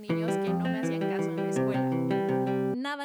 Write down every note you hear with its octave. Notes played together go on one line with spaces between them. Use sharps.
E3
G3
F2
C4
E3
G3
E3
G3
C3
C3
E3
G3
C3
G3